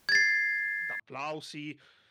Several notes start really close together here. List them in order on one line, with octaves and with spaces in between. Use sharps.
G#6 A6 C7